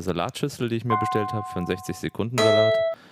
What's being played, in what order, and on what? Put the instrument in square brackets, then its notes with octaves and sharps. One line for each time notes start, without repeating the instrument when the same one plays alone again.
[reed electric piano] F#5 C6
[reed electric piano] A4 [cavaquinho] E5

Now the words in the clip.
Salatschüssel, die ich mir bestellt habe für einen 60-Sekunden-Salat.